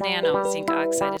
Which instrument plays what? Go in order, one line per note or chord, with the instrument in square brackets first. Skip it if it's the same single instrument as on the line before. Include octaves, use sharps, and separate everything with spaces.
[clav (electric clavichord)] G3
[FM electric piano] B4
[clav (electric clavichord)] G3
[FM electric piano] B4
[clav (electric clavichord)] E4
G3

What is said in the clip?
nano zinc oxide.